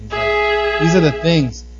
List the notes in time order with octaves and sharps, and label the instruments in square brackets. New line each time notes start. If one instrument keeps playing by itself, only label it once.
[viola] G#4 E5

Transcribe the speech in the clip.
He's like, these are the things